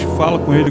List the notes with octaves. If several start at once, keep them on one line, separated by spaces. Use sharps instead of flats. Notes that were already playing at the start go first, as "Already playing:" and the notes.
Already playing: F1 F2 C#3 F#3 B3
F1
C#3 F#3 B3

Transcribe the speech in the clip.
fala com ele